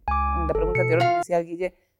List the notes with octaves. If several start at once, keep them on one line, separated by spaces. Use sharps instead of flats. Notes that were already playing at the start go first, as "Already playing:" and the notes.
C#2 G#5 D6
G1 A4
B2 C#7
F4 F5